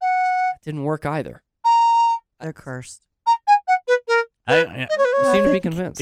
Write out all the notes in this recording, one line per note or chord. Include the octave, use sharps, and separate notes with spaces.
F#5
A#5
A#5
G#5
F#5
B4
A#4
B4
D#5
C#5
B4
C#5